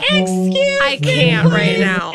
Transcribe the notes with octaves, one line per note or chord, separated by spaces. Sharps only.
F#3
D3
E3
E3
F#3
F#3
G3